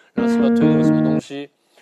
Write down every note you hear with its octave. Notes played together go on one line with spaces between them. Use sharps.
A#3
A#3
D#3
D#3